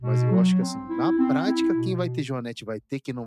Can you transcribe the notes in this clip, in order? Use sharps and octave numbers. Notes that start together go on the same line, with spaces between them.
B2
F#3
C4
E4
C4
E4
B2